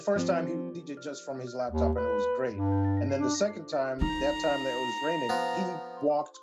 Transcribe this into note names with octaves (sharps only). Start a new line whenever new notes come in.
F3 C4
D#2
B4
G2
D4
D#4 A#5
F3 B3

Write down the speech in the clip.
first time he DJ just from his laptop, and it was great. And then the second time, that time that it was raining, he walked